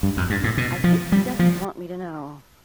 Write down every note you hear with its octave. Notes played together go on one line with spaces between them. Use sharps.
G2
F2
G2
A2
B2
F3
G3
F3